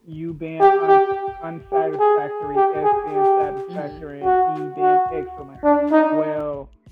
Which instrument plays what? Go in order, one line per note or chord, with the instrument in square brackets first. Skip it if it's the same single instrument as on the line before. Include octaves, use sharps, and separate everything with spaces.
[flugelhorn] G4
G4
G4
G#4
G4
G#4
G4
F#4
F#4
D4
D#4